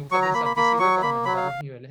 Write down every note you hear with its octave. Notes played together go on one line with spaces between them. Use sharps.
F#3 C#6
A#5
A#3 B5
B5
A#3 B5
F#3 C#6
A#3 B5
F#3 B5
F5